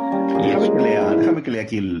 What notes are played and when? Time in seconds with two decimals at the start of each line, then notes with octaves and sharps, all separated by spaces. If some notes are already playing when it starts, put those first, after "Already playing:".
Already playing: A#3 C#4 A#4
0.12 G3
0.35 A#2 G#4
0.57 G#3
0.79 B3 D#4
1.01 A#2 E4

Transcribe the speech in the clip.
déjame, que lea, déjame que lea aquí